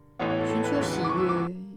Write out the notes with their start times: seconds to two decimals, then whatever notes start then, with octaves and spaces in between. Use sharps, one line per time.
0.19 A1 A2 E3 B3 C#5
0.30 C#5
0.39 A4
0.50 A4
0.64 B4
0.74 C#5
0.79 E1 D2 C#3 E3 B4
0.93 F#5
1.05 D6
1.09 C#6
1.18 E6
1.29 D6